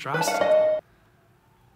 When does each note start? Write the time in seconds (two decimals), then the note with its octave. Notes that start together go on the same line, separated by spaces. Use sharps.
0.14 B4
0.21 A5
0.28 F#5
0.34 F5
0.41 D#5